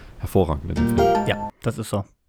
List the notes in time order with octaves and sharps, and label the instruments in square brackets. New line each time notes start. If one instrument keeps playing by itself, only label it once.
[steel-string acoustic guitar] A#2 G3
[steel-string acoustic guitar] F3 G3 A#4 [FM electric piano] G4 F5
[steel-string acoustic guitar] G#2 [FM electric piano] A5